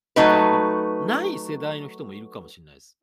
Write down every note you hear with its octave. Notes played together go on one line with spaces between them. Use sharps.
F#3 A3 D#4 B4